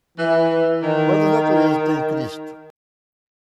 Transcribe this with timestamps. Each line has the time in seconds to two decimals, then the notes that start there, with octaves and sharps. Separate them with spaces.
0.17 E3
0.83 D#3